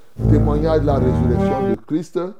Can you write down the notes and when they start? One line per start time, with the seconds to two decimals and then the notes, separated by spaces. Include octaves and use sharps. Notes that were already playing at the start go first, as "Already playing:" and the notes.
0.20 A1
0.87 D#2
1.38 G3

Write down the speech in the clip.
témoignage de la résurrection de Christ.